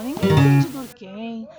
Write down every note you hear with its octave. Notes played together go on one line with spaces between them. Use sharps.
G3
D#3
C#3